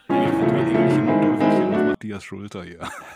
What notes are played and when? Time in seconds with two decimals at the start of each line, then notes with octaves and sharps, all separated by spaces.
0.09 F3 G#3 C#4
0.25 E2
0.42 C#3 F3 A3
0.58 E2
0.74 C#3 F3 A3
0.91 G#2
1.07 D#3 G#3 C4 E4
1.23 G#2
1.39 D#3 G#3 C4 E4
1.56 F#3
1.72 A3 D4 F#4